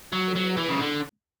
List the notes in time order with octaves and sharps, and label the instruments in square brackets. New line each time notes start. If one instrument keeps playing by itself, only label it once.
[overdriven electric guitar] F#3
F#3
E3
C#3
D3